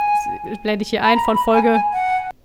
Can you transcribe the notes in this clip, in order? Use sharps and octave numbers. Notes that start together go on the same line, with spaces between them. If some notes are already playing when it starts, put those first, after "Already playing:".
Already playing: G#5
B5
A#5
B5
G#5
G#5
F#5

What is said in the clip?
Das blende ich hier ein von Folge